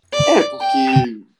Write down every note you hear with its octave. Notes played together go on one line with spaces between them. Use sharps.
D5
G5